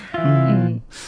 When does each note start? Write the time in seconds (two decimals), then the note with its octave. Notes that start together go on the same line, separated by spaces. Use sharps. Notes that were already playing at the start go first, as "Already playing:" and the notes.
0.14 E3 F4 E5